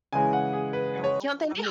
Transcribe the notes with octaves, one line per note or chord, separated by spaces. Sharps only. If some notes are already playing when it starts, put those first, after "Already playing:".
C#3 E3 G#3 C#4 G#5
F#5
G#4
B4
C#5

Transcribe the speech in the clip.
É que não tem nem amiga.